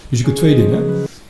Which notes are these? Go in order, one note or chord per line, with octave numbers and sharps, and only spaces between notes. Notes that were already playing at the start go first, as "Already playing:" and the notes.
C#3
D#5
F3
F#3
B4